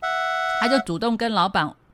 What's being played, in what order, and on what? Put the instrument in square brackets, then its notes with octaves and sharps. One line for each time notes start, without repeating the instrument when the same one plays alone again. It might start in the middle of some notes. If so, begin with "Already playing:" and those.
[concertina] E5 F#5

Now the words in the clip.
他就主动跟老板